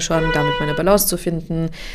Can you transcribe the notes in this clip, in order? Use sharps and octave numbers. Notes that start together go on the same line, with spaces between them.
B4